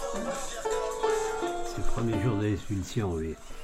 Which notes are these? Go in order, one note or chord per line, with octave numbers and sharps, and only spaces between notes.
C#5
D5
C#5
A4
B4
A4
G#4
F4
D4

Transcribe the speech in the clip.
C'est le premier jour de l'expulsion, oui,